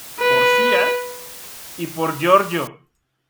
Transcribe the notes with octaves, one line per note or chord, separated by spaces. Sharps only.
B4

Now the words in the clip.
por Sia y por Giorgio.